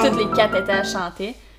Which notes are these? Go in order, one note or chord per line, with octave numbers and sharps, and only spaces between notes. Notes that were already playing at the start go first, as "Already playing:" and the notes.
Already playing: E1
E3 D6
A1 E6
A1 F6
A1 G6